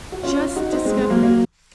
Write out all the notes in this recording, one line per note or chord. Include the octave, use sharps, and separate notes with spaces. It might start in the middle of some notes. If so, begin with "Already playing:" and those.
F#4
C#4 F4
F4
D#4 F#4
C4 D#4
G#3 C4
G#3 C4
F#3 A#3
F#3 A#3